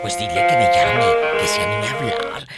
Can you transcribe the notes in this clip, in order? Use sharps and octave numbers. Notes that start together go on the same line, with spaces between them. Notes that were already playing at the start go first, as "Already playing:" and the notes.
Already playing: F3
F3
G#3
A#3
D#3
G#3
G#3
A#3
A#3
C#4